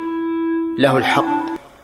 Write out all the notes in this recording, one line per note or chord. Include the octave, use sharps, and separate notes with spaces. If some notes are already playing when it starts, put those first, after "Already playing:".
Already playing: E4
B3
C4
E4
D4
E4